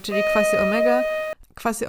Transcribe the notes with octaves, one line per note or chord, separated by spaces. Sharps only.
D#5
D#5